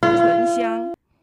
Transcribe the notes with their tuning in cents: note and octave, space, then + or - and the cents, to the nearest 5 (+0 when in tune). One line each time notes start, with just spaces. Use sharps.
F4 -35